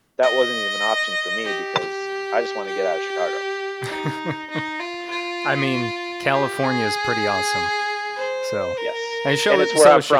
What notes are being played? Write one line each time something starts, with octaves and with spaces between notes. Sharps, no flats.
D#5
G4
G4
D#4
D#4
F4
F4
G4
G#4
C5
A#4